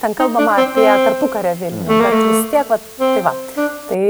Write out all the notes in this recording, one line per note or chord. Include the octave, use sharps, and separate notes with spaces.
D#4
D4
C4
C4
A3
A#3
A3
C4
D4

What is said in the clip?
ten kalbama apie tarpukario Vilnių, mm. bet vis tiek, va, tai va. Tai